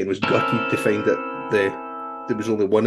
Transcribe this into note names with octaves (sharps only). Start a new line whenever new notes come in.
C4 C#4 E4 A4 A#4